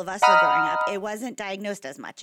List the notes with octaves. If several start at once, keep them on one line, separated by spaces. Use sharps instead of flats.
D#5 F#5 A#5 B5 D#6 F6